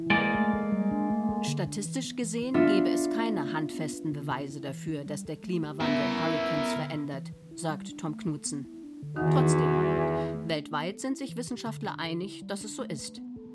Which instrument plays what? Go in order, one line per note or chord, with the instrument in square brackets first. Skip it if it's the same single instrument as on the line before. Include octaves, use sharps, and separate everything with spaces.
[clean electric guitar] G#3 A#3 D5
[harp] B3 D4 F4 E5
[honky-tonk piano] B3 [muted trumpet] E4 [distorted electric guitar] A#4 E5
[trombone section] E2 [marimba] D#3 D#4 [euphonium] F#4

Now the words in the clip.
Statistisch gesehen gäbe es keine handfesten Beweise dafür, dass der Klimawandel Hurricanes verändert, sagt Tom Knutzen. Trotzdem, Weltweit sind sich Wissenschaftler einig, dass es so ist.